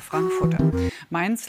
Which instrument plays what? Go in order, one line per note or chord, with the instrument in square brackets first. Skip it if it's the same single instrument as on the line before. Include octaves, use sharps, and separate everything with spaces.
[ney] F#4
[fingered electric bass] E3
[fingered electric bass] D#3 E3 C4 [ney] G4
[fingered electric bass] F2 C4 [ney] A#4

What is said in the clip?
Frankfurter. Mainz,